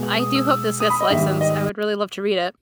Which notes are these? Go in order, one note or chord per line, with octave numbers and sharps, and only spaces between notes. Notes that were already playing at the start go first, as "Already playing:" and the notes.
Already playing: B2 G#3
D#6
E6
D#6
B5
D#5
G#2 D#3 G3 E5
D#5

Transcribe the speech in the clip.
I do hope this gets licensed. I would really love to read it.